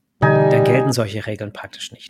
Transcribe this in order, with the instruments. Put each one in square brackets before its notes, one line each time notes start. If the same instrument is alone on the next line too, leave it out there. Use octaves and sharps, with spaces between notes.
[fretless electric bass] B2 D3 E3 [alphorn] G3 [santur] D#4 G#5